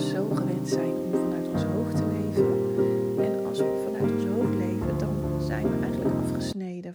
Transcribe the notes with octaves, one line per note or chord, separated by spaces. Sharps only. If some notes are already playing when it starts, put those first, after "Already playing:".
Already playing: C3 D#3 G3 D4
C3 D#3 G3 D4
F3 C4 D#4 G4
F3 C4 D#4 G4
G2 D#3 A#3 D#4
G2 D#3 A#3 D#4
A#2 G3 C4 G4 A#4
A#2 G3 C4 G4 A#4
G3 C4 G4 A#4 D#5
G3 C4 G4 A#4 D#5
G#2 G3 A#3
G#2 G3 A#3
D2 D3 F3
D2 D3 F3
F2 C3 G3 A#3 D#4
F2 C3 G3 A#3 D#4